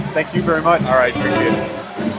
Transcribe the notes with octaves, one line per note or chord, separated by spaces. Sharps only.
D4
C3
D4
F#3
E4